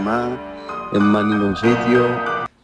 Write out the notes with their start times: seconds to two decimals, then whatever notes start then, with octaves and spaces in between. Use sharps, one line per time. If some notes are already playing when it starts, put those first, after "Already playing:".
Already playing: D2 D3 G3 D6
0.69 C6 D#6
0.96 D#6
1.00 D6 F#6
1.32 D#6 G6
1.63 C2 A#2 F#3 D#6 G6
1.95 D#6 G6
2.26 D6 F#6